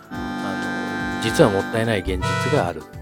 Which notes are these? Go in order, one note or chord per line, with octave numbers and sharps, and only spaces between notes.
G1 F3 G5
C2
G#2 C3 F3 A#4 B4 E5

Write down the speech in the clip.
ああの実はもったいない現実がある